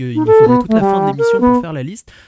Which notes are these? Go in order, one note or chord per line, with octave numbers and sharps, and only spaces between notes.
D#4
A4
B3
A3
G3
A#4
B3